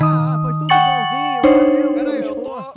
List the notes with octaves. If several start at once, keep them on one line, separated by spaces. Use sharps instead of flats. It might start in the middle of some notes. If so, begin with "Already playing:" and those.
D#3 D#6
F#5 G5 C#6 A6 C#7 F#7
D4 D#4 C5 C#5